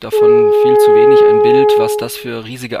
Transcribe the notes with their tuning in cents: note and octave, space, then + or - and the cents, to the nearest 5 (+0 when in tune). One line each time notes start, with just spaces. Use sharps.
G#4 +20